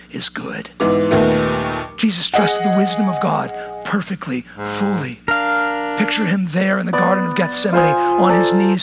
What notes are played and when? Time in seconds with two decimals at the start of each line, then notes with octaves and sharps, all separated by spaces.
0.80 G#2 E3 B3 D6
1.11 D#2 A#2 D#3 A3 B3
2.34 G#4 D#5 F#5
4.58 G#2
5.28 D4 A#4 F5
6.93 B3 D5
7.73 F4 C5 G#5 D#6
8.29 A4 D5 A#5